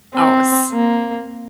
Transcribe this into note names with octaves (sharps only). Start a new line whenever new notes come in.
C4
A#3